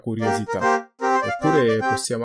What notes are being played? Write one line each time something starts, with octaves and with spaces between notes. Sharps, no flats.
A#3 G4 D5
A#4
A#3 G4 C5
C4 G4 A#4
C5
D5
F5
C4 G4 D5
C5
D5
C4 G4 G5